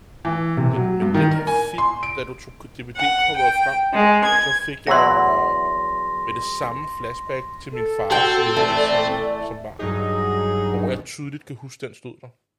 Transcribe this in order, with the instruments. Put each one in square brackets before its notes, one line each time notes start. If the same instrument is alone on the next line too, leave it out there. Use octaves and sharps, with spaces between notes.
[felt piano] E3
C3
F#3
G2
D#3
A#4
G#5
C6
D7
[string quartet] F#5
G5
G#3
G#6
[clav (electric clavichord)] E2 F#3 E4 [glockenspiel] C6 A#6
[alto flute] A4
[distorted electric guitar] C4 [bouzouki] F#4 G5
[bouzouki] E3 A3 [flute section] D5
[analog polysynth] G2 F#3 D#4 [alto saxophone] G#4